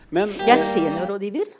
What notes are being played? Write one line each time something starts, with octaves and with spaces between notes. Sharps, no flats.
G3 A#3 G4